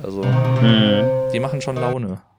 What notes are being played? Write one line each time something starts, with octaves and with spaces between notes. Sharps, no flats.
C3
D#3
C3
C3
C3
D#3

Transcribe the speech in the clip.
Also Hm. die machen schon Laune.